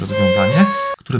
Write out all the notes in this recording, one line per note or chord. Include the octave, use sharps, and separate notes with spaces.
C5
C#5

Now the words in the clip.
rozwiązanie, które